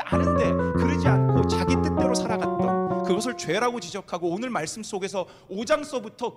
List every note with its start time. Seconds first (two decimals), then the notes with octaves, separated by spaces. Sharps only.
0.12 F2 D5
0.27 D5
0.36 C#5
0.44 F2
0.59 B4
0.75 F2
0.82 A#4
1.05 C3 A4
1.29 G#4
1.36 F2
1.52 A4
1.68 F2
1.74 G#4
1.97 F#3 D#4
2.29 F#3
2.44 F4
2.59 F#3
2.68 F#4
2.90 F#3 F4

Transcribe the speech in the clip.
아는데 그러지 않고 자기 뜻대로 살아갔던 그것을 죄라고 지적하고 오늘 말씀 속에서 5장서부터